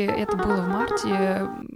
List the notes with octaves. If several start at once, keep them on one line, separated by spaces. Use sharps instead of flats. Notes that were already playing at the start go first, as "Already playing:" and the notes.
A4
G#4
F#4
A#4
G4
A#4
G#4
G4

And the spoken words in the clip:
Это было в марте